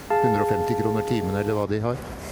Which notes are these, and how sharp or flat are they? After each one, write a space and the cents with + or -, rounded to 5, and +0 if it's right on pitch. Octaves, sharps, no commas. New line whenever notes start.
G#4 +0 F5 +0 A5 +0